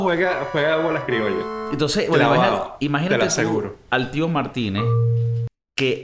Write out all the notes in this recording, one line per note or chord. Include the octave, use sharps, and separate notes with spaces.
F#4 C#5 D5 B5
A3 F#4 A4 C6
A#2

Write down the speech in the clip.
juega, juega bolas criollas. Entonces, bueno, Clavado, imagínate tú al tío Martínez que